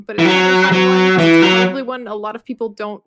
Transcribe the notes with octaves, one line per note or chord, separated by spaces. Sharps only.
E3
F#3
F#3
E3
F#3